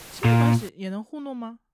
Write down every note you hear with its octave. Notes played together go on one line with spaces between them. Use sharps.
A#2